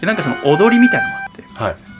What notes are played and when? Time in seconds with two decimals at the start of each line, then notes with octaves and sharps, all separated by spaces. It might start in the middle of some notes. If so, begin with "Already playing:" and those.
0.11 F4 F#4 G#4 F#5
0.46 G5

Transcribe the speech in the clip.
でなんかその踊りみたいのもあって、はい。